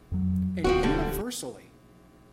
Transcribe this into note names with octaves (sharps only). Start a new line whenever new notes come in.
F2 F#3
D1 F3 C4 F#4
D3 G3